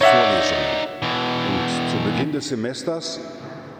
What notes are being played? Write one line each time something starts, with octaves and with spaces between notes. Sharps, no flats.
D#4 C#5 D5 E5 F#5
B2 E3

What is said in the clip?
Vorlesungen und zu Beginn des Semesters